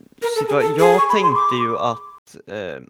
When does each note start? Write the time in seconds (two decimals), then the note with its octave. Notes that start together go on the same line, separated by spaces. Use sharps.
0.22 A#4
0.36 A4
0.47 G#4
0.60 A4
0.79 G#4
0.98 C#6
1.09 B5
1.23 C6
1.35 D6